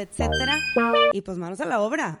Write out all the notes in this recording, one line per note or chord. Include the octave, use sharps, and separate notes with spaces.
D#2
G6
D#7
A#3
D5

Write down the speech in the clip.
etcétera. Y pues manos a la obra.